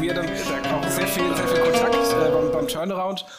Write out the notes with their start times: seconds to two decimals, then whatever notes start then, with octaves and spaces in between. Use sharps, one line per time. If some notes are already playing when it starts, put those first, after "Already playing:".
Already playing: C#3 C#4
0.09 E4
0.27 G3
0.46 C#4
0.64 C#3
0.83 E4
1.01 G3
1.19 C#4
1.36 B2
1.55 E4
1.74 A#3
1.92 C#4
2.10 B2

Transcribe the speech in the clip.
wir dann da auch sehr viel, sehr viel Kontakt äh, beim, beim Turnaround.